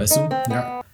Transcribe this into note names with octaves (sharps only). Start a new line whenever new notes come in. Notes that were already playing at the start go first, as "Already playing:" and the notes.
D#4
C4
B3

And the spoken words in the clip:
weißt du? Ja.